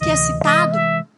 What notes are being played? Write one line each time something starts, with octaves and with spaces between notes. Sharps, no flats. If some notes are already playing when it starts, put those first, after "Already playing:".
Already playing: D2 C3 E3 D#5
C3 E3 G#3 D#5
E5